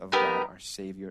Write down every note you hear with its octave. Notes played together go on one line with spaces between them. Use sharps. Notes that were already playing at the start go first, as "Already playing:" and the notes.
B3 D#4 G4 A#4